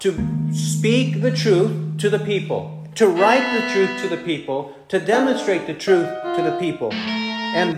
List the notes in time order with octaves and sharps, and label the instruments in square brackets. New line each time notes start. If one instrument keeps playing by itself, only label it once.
[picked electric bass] D#3 F#3 G#3 A#3
[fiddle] B3 E5
[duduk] D4 [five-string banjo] A4 D#5 F#5
[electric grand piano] D#5 F#5
[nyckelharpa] F4
[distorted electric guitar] F#2 [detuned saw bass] A3
[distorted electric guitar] A#4